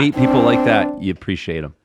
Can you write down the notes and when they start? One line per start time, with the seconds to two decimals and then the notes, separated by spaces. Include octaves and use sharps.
0.16 C4 D4